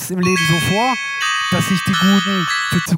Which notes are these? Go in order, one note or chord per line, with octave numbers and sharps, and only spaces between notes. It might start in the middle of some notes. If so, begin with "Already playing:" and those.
C#6 D#7 E7
G#6 B6 C#7 G7
D6 D#6 G6 A#6 E7 F#7
D6 E6 F#6 A6 G7
D6 G#6 A6 B6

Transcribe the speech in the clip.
es im Leben so vor, dass sich die Guten für zu